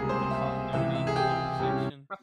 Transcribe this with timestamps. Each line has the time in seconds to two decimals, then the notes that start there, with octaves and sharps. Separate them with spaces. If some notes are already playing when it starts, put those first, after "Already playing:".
Already playing: C#2 C3 G3 A#3 G#4
0.09 C5
0.30 E5
0.73 C#2 C3 E3 E5
0.95 E5
1.07 G#4
1.16 G4
1.60 C3 G3 C#4 E4